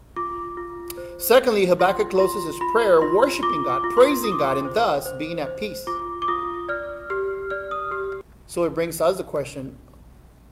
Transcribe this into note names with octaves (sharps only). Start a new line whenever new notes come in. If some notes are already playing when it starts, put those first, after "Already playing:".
F4 D6
F4
C5
C5
F4 C6
F4 C6
F4 B5
F4 C6
F4 D6
D6
F4
C6
F4 D#6
D6
C6
D6
C5
C5
C5
F4 D6
D6
F4 D#6
D5 F6
G4 F6
D5 F6
D#6
G4 F6